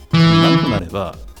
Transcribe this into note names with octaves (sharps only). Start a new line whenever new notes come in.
E3